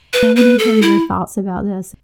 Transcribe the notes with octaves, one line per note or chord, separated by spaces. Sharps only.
B4
B4
A4
E4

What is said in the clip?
I want to hear your thoughts about this.